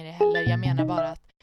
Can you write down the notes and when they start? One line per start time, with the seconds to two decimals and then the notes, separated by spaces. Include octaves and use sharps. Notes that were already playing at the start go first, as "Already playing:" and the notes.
0.21 G#4
0.35 A6
0.47 A#2
0.65 C3
0.79 D#4
0.98 E5